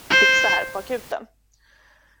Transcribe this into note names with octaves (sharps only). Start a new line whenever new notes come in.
C5